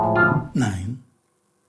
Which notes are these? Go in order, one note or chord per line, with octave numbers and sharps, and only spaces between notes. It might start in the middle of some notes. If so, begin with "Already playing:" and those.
Already playing: A2 F3 G#3
F4